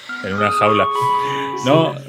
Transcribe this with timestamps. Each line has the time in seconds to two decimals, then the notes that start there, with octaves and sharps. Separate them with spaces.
0.09 B3 F6
0.38 G#4 D#6
0.67 G#4 C#6
0.95 G#4 B5
1.25 C#4
1.53 F#4